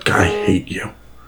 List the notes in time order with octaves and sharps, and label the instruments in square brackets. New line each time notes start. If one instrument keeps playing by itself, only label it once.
[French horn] G#3